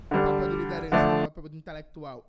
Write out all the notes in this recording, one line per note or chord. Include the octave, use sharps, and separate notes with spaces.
D3 G3 D4
D3 F3 A3 D4